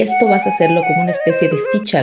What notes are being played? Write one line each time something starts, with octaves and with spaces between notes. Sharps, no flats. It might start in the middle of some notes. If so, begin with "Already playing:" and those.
F#5
F#5
G#5
G#5
F#5
D#5
C#5
D#5
C5
G#4
C5